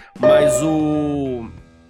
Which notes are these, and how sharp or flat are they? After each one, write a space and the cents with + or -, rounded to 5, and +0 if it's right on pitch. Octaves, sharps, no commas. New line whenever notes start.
D#5 -45